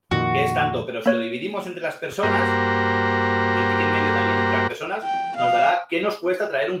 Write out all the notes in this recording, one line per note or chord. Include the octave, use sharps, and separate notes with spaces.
F2 A#2 D#3 F#4
A#3 C#5 F#6
G2 A#3 F#4 G4 C5 A#5
G5
F5